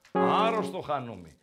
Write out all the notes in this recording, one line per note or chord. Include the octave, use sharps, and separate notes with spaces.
F#3 C#4 G#4